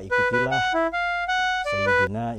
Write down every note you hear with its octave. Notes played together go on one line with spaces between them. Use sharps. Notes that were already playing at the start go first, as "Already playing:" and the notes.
B4
B4
F#5
E4
F5
F#5
D5
B4